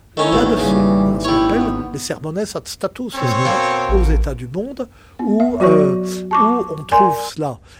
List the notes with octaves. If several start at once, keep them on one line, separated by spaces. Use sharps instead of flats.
D#3 A3 C#4 D#4 E4
G#1 D2 D#3 E3 F#3 A3 A#3
C#3 G3
G3 E4 C#5
B3
C4 C#4 A4 C#5
B2 A#3
A1
B3
E5
F#3 F#4 C#5 D5 C#6
A5 C#6 D6
A#4 D5 G#5 C6